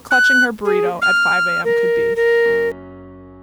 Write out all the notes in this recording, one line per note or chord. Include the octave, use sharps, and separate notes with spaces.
F#6
G#4
F6
A#4
A#4